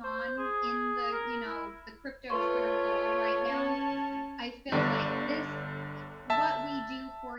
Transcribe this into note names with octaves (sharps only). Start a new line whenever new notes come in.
C5
G#4
A#4
E4
A3 F4 B4 C#5 C6 C#6
C#4 A5
G1 G2 D3 D5
E5 A5